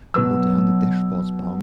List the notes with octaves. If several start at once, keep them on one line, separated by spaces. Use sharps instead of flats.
B2 F#3 B4 E6